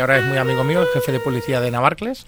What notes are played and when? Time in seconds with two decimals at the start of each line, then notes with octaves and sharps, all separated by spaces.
0.12 F#4
0.43 A#4
0.75 B4
1.06 A#4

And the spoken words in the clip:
ahora es muy amigo mío, el jefe de policía de Navarcles.